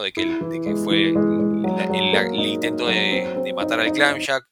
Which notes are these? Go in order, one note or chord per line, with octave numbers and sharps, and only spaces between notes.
E4
E3
G#3
E3
G#3
G#3
F#3
F#3
A#3
D#4
D#4
F#3
C4
C4
D#4
D#4
D#4